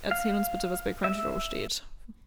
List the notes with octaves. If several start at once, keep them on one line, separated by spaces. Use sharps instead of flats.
F5
E5